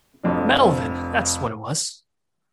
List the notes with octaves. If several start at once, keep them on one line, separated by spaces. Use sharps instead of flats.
F1 F2 F3 D4